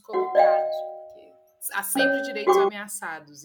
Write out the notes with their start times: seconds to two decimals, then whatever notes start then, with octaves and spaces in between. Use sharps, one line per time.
0.13 F#4 F#5
0.35 D5 D#5 F5 G5
1.95 C#4 C#5
2.47 F#4 G4 G5 D6